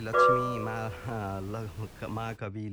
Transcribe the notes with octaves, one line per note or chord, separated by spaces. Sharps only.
F#4 B4 D5 D6